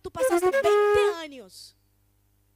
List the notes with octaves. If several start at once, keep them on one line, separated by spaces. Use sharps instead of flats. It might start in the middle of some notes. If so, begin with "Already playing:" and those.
C5
F4
F#4
C#5
G#4